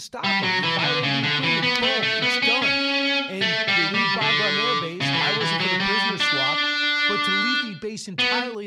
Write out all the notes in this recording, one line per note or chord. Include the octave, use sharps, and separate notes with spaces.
G3
F#3
E3
E3
D3
C#3
D3
E3
B3
A3
A3
B3
C#4
C#4
A3
G3
G3
D3
C#3
E3
D3
E3
F#3
G3
D4
B3